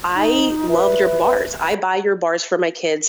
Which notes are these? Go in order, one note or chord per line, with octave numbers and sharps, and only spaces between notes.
D#4
B4 E5